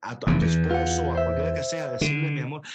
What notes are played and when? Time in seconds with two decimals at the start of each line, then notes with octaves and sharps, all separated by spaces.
0.27 F1 D#2 E3
0.41 E2
0.71 F4 F#5
1.15 C5 E5
2.01 D3